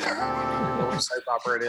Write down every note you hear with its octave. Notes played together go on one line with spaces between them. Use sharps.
D2 A#2 C4 G4 A4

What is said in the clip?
soap opera it is.